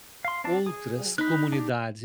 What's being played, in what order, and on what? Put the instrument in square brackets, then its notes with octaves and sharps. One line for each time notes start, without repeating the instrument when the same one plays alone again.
[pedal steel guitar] F5 C6
C4 D4 A5
G#4
[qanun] D#4 [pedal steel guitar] B5 F#6
[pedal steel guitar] D4 G4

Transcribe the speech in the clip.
outras comunidades.